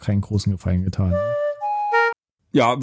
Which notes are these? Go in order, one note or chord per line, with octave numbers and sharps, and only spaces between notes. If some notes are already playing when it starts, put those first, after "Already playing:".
D5
G#5
A#4